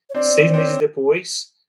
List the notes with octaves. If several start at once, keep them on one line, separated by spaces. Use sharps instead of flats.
C#5
C4 D4 D5
C5
C4 D4 C#5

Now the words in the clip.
seis meses depois,